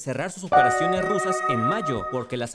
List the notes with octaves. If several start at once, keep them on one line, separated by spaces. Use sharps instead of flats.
F#4 D5 D#5 F#5 D#6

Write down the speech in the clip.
cerrar sus operaciones rusas en mayo, porque las